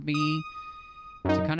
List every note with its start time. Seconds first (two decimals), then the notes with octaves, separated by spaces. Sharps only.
0.14 D#6
1.25 F#2 D#4